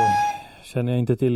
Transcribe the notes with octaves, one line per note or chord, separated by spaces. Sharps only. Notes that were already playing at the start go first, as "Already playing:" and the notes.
Already playing: G#5